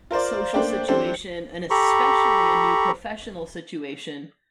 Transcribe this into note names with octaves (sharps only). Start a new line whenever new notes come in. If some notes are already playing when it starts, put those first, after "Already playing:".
F4 A#4 C5 D5
A3 A#3 D4 C5 D5 G5
E3 C4 D4 G4 A4 C5
G4 A4 A#5 B5 C#6